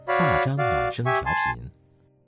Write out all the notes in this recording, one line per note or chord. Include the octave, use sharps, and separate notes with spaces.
F#4 C#5 D5 F5 B5
F#4 D5 F5
G4 E5 G#5 C#6
G#5 A5 C6